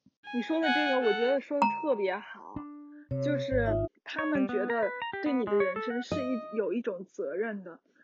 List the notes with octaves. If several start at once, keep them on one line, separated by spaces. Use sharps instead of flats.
G#5
F#5 G#5
A4 F#5
A#5
D4
C3 C#5
G#1
D#4 F4 E5
C#5
G3
B3
A#5
B4
A#5
G4
B3
G#3
C#5
A4
F#5
D#5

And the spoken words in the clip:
你说的这个，我觉得说的特别好，就是他们觉得对你的人生是一有一种责任的，